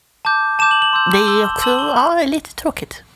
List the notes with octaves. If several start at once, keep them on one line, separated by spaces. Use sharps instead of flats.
A5 D6 G6
A5 D6 G6 E7
F#7
F#7
C6 E6 G6
C6 E6 G6 G7
A5 C6 E6 F#7
G7